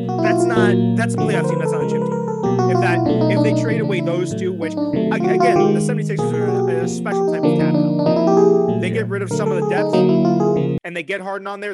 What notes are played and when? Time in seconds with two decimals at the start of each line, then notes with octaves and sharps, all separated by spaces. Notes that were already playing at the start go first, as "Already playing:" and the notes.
Already playing: B2 F#3 A#3
0.09 F#4
0.18 E4
0.25 F4
0.40 F4
0.56 A#2 F#3 A#3
1.18 D3 F3 A3 F#4
1.34 A#4
1.44 C5
1.49 B4
1.65 A4
1.81 C#3 F3 G#3 A#4
1.91 A#4
2.02 B4
2.12 A#4
2.28 A4
2.43 B2 F#3 A#3 G4
2.59 F#4
2.75 F4
2.90 E4
3.06 B2 F#3 A3 D4
3.21 D#4
3.37 D4
3.52 D#4
3.68 C#3 E3 A3 D4
3.84 D4
3.99 E4
4.31 A2 F#3 A3
4.62 D#4
4.77 D4
4.93 C3 D#3 F#3 A3
5.20 F4
5.24 F#4
5.40 F4
5.56 D#3 G4
5.60 G#3
6.18 B2 F#3 A#3 G#4
6.34 G#4
6.41 G4
6.48 F#4
6.55 G4
6.81 C3 F3 A#3
7.12 G4
7.28 D#4
7.43 D3 F3 A#3 D4
7.59 D#4
7.74 D4
7.99 D4
8.06 C3 F3 A#3 D#4
8.16 E4
8.27 G4
8.37 G#4
8.68 A#2 F#3 A3
9.31 D3 F#3 A3 A#4
9.46 A4
9.62 G#4
9.78 D#4
9.93 D3 F#3 A#3 D#4
10.09 E4
10.25 F4
10.40 G#4
10.56 C#3 F3 A#3